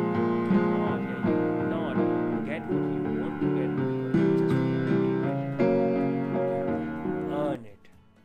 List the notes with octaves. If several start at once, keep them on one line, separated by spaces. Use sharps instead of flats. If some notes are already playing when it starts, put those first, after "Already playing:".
Already playing: A#2 F3 G#3
A#2
F3 G#3
C2
A#2 F3 A#3 D#4
C2
A#2 F3 A#3 D#4
D2
D3 F#3
D2
D3 F#3
C3
E3 G3
C3
E3 G3
C#3
F#3 A#3 C#4
C#3
F#3 A#3 C#4
D#2
D#3 F#3